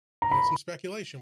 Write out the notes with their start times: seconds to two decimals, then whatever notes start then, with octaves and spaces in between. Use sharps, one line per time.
0.22 A#5
0.31 B5